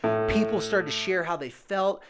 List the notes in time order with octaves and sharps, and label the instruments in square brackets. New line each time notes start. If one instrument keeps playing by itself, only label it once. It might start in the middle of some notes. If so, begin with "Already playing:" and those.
[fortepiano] A2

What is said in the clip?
people started to share how they felt.